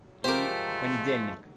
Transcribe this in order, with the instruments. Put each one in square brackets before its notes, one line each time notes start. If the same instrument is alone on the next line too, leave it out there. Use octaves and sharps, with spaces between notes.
[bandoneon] F3 G#3 F4 [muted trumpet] A3 [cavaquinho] G4 A#4 [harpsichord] C5 D6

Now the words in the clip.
и понедельник.